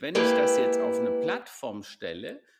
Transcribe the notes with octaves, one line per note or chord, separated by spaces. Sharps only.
G#3 A#3 E4 G4 B4